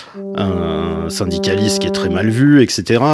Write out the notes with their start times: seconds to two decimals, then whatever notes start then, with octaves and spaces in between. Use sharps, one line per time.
0.16 G3
1.24 G3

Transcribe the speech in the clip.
un syndicaliste qui est très mal vu, etc.